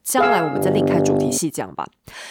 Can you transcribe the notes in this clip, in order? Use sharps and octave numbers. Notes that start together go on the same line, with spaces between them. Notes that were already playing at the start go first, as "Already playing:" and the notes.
G#4 F5 E6
G1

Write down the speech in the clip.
将来我们再另开主题细讲吧。